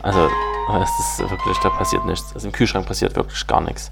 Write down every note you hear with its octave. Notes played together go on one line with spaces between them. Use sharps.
C4 F4 G#4 A5
A#5
B5
A#5
B5
C6
C#6
A3 C4 D6